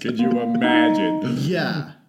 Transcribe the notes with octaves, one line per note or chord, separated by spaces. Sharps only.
A#3
D#4